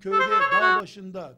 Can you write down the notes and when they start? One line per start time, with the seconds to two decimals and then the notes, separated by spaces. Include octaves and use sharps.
0.12 A4
0.20 C5
0.31 A4
0.40 C#5
0.51 C#5
0.61 F#4